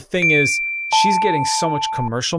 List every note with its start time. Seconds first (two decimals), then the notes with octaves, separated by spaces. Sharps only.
0.22 D7
0.93 A5